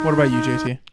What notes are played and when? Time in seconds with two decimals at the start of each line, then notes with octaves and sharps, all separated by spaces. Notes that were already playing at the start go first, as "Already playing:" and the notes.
Already playing: D#4
0.30 D#4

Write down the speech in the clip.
What about you, JT?